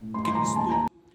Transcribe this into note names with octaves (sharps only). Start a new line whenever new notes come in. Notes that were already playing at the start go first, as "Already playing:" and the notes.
Already playing: A2
G2 C6
C6
D#3 A#5
A#5
D#2 A5
A#5